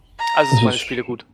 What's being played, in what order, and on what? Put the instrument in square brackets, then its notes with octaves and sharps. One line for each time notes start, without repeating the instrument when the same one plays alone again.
[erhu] A#5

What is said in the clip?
Also sind meine Spiele gut.